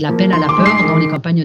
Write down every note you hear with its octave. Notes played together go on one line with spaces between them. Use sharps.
F3 A#3
D#3 C6
D6
G#3
C7
D#3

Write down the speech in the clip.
l'appel à la peur dans les campagnes